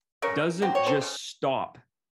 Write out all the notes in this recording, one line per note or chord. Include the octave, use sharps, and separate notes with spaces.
C#3 A#4 C#5
F#3 C4 C5
C#5
A4 C5
C#3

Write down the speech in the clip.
doesn't just stop